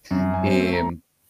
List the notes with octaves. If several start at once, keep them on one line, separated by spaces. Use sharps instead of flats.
F#2
G#5
C4
A3
A#5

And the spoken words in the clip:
Eh,